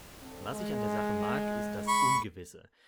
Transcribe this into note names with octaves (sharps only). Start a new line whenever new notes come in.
D3 C4
G#3
B5 C#6